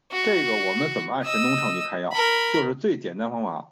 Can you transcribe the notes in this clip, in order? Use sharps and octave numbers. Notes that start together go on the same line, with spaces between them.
F#4
D#5 E6
A#4 B5